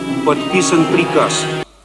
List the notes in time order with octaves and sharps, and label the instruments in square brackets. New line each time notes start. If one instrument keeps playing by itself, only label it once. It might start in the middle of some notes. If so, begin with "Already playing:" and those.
Already playing: [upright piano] C#3 E3 F#3 C#4 D#4 [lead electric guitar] E4
[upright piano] C3
[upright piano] C#3 [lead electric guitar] D#4
[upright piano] D#3
[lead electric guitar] C#4
[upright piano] D#3
[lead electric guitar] C4
[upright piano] E3
[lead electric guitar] C#3 [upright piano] F#3
[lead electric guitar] C#3
D#3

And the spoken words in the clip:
подписан приказ,